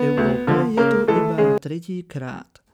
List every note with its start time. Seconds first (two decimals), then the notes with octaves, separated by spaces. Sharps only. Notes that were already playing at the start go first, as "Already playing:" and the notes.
Already playing: B3
0.17 D2
0.47 D3 F3
0.77 C#3 A#3 A#4
1.07 E3 G#3 A3 A4
1.38 C#3 G#3 G#4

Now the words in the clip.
Európe je to iba tretíkrát.